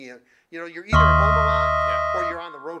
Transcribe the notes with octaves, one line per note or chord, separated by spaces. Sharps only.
D#2 D#5 E5 C6 C#6 F6